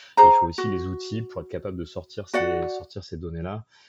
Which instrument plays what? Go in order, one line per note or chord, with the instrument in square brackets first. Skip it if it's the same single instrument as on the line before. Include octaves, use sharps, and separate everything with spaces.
[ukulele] G#4 C5 A#5
F#4
F#4 D5 F#5